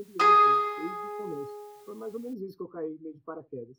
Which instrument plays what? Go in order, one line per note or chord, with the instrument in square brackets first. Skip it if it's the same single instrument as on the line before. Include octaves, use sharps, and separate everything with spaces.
[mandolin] G#4 D#6